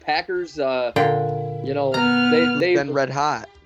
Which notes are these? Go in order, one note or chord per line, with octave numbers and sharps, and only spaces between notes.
A#2 D3 G5
B3 A#5 F6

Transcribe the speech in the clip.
Packers, uh, you know, they, Who've they been red hot.